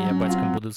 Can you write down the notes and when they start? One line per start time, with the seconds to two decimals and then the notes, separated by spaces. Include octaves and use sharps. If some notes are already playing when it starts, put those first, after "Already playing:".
Already playing: F#3
0.10 C#4
0.29 C4 F4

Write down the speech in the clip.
я батькам будут